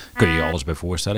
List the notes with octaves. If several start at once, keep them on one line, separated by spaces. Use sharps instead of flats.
B3